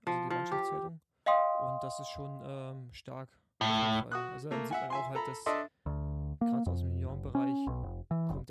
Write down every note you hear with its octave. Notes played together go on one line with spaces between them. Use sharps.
F3
F3
G4
D#5 F5 G5 C6 D#6
A2
F#4 D#6 F#6
A3 A#3
E5 F#5 G#5
E5 G#5 C6
A4 A#5 B5
D4 A4 D#5 E5 C6
D2
A#3
F2
F#1
C#4
B1
F1
E3
F#1